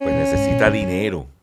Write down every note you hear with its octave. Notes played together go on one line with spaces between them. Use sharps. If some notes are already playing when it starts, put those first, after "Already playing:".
Already playing: C#4
A#2
G#2
A#2
G#2
F#2